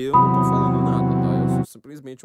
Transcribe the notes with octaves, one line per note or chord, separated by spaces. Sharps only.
E2 C3 F#3 B5 D#6